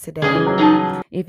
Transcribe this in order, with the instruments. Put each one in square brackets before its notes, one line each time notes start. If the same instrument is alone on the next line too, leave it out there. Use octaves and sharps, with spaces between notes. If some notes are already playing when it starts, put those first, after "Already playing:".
[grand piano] C#3 [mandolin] G#4 D#5 G#5
[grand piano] E3
F#3
[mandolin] D#4 G#4 D#5 A5